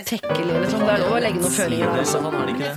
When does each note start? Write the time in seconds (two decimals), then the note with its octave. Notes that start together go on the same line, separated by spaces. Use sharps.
0.23 D5
0.29 D#3 B4 C#5
0.49 E2
0.55 C5 D5
0.67 C3
0.80 C#5 D#5
0.87 E2
1.05 D#3 C5 D5
1.25 E2
1.43 C3
1.63 E2
1.81 G2 A4 B4
2.00 D3
2.06 G4 A4
2.20 D3
2.32 F4 G4
2.38 G2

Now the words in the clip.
Tekkelig, eller sånn. Det er lov å legge noen føringer der. Altså. Sånn, de Men jeg det?